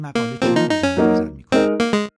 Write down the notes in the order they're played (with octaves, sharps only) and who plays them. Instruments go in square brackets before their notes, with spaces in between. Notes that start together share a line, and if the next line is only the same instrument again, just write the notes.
[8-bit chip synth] A#3
[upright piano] F3 A#3 F4 [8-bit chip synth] C4
[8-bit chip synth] D#4
D#4
C#4
[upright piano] F#3 A#3 D#4 F#4 A#4
[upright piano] G#3 D#4 A#4 D#5 [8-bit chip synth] C4
[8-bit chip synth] A#3
G#3